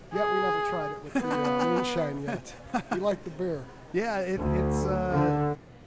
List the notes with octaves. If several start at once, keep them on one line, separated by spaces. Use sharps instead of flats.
G#4
B3
D2
D3